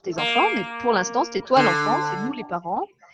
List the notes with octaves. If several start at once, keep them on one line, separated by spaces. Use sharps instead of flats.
A#3
D3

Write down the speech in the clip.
tes enfants, mais pour l'instant c'est toi l'enfant, c'est nous les parents.